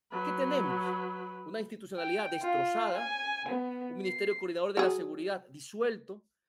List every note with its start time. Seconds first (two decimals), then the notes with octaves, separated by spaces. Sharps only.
0.11 F#3 B4
1.97 G5
2.41 F4
2.97 G#5
3.49 B3
4.05 C7
4.77 F#3 G#4